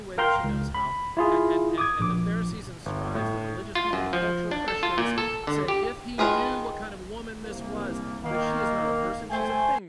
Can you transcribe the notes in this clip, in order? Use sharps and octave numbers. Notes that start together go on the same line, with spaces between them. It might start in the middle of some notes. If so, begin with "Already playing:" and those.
A#4 F5 G5 A#5 C6 F6
C#2
B5
E4 F4 G#4
D6 D#6 G#6
A#1 D6
G1
A2
F4
F#2
F3
D4
A4
F4
A#2
A4
D3
G4
D#3 E4 F4 G#4 B4
C2 A#3
D#3 A#3
A3 C5 G5 G#5